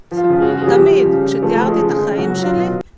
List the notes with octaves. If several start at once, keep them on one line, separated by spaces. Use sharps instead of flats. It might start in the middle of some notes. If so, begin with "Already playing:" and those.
F3
F4
C#3 F4
F#4
C#3
G#4
F3 G3 G4
F3
C#3
C#3
F3 A3 A4
F3
G#3 G#4
C#3
C#3
F#3 F#4
F#3
F4
B2